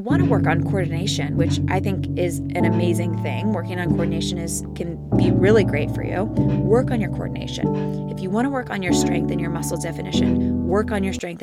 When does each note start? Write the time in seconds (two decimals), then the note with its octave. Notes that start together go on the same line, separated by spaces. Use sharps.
0.10 G1 F#2 C#3 E3
1.34 F#1 F#2 D3
2.60 A2 F#3 A3
3.86 D2 D3 G3
5.12 B1 A2 G3 C#4 F#4
6.36 C#2 B2 G3 B3 D4
7.62 D3 G3 D4 A4
8.88 D2 D3 A3 C#4 F#4
10.13 E1 E2 B2 G3